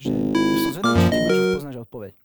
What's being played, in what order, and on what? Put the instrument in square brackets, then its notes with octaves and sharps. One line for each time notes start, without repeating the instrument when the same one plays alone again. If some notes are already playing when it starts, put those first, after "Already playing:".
[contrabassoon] G#1
[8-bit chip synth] E4
[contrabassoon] A#2 [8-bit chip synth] D6 F6
[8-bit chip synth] F#2 F3
[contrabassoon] A#1 [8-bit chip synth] D#5
[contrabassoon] F#3 [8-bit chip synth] A#4